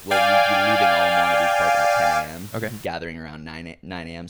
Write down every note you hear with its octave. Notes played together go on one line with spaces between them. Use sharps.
D5 F5 G5 G#5